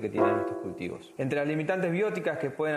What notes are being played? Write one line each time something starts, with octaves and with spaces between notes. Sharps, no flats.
E4 F4 G4 B4 C#5 F5